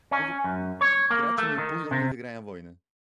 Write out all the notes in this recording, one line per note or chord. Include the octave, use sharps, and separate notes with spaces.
C#4
F#2
C#5
A#3
A3
D#3
C3